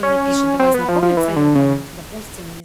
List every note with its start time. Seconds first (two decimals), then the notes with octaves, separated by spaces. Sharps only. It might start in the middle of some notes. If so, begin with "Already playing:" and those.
0.03 C#4
0.59 C4
0.74 B3
0.89 F3
1.02 F3
1.17 E3
1.36 D3
1.55 C#3